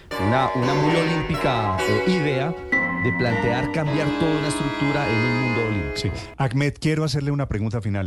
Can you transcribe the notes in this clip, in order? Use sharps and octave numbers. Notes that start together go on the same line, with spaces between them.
F#2 D5
G2 B2 F#3
D#3 B3
F#2 E5
C#4 F#4 B4
F2 C4 C6 B6
G2 A#3 D4 A#5 B5
G#2 D4 E4 G#4 D5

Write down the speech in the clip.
una, una muy olímpica eh, idea de plantear cambiar toda una estructura en un mundo olímpico. Ahmed, quiero hacerle una pregunta final.